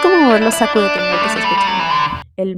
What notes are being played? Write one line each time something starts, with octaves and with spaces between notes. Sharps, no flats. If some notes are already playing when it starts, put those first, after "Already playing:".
Already playing: D4
E4
E4
E4
D4
D4
D4
G3
A3
A3
G3
G3
F#3
E3
D3